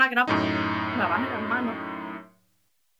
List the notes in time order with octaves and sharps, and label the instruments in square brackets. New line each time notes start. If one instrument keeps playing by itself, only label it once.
[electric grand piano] F#2 A2 D#4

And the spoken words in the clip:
las grapas, clavadas en las manos.